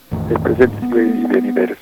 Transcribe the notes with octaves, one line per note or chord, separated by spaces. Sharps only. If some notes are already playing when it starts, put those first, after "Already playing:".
A1 F2 D#3 A3
D2 G#2
B3